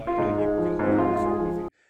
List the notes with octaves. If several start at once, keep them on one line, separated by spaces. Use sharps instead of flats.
F4
G#2 D#4
G#3
F3
G#2 C4
D#4
G#2 F4
G#3 F4
G#4
F3